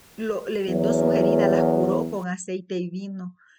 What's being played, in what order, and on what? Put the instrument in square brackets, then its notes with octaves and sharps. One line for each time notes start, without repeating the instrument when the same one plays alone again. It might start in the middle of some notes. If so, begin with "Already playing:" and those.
[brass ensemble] E2 F#3